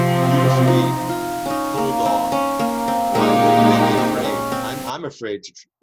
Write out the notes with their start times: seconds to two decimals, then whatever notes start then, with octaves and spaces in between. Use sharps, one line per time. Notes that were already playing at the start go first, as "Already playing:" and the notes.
Already playing: C3 F3 C4
0.68 D#4
1.09 F4
1.46 C#4 D#4
1.78 A#3
2.05 C4
2.32 C#4
2.59 A#3
2.88 C4
3.14 A#2 G#3 A#3 D#4 G4
3.97 C4
4.24 C#4
4.52 C4